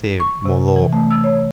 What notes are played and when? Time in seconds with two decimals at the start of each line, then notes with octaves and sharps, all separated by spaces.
0.20 C#6
0.46 C3
0.76 E3
0.93 A3
1.11 E6
1.24 C#5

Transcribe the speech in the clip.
de modo